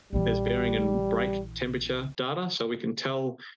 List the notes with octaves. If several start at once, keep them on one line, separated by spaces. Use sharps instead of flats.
A#1 E3 G3